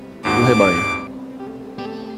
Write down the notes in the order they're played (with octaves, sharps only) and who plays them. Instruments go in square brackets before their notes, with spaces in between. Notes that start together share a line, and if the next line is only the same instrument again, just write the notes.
[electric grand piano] D#2 G#2 F#4 [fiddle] D6